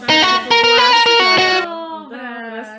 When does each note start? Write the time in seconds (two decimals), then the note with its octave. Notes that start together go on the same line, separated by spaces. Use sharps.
0.09 D#4
0.23 F#4
0.51 A#4
0.64 A#4
0.78 B4
0.93 A#4
1.06 A#4
1.20 F#4
1.38 F#4